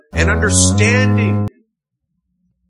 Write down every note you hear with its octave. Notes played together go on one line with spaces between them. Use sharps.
E2
F#2
G#2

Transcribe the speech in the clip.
and understanding.